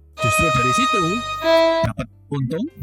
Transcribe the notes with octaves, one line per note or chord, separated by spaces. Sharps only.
D#5
E4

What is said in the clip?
Justru dari situ dapat untung.